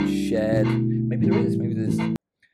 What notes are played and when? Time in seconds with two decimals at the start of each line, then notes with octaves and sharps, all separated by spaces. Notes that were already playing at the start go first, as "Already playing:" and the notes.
Already playing: D2 D3 G3 E4
0.52 B2 A3 E4
1.19 A2 E3 G3 E4 G4
1.87 E3 A3 E4